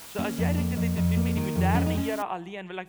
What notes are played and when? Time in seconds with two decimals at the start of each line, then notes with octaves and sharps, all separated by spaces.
0.19 A#3 C#4
0.38 F2
0.58 A#3
0.77 F2
0.97 F2
1.17 A#3
1.37 D#3
1.56 F2
1.75 G#3 C#4
1.86 D#4
1.95 G#3 C#4